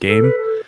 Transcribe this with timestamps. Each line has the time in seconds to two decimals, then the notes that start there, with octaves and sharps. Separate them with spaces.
0.09 A4
0.23 B4
0.38 A4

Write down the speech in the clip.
game?